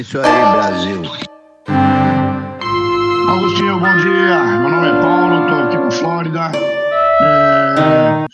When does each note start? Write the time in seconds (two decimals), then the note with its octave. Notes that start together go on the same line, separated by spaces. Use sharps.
0.24 D#4 D5 A5
1.68 G2 D3 C4
2.61 G#1 G#2 F4 C6 E6
3.83 F4 F5 D#6 F6 A6
4.76 B3 D4 C#5
6.53 D5
6.92 E5
7.76 D#3 D#4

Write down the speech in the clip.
isso aí, Brasil. Agostinho, bom dia. Meu nome é Paulo, estou aqui na Flórida. É...